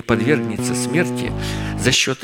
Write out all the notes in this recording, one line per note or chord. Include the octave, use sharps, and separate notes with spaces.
A#2
B2
G#1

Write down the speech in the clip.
подвергнется смерти за счет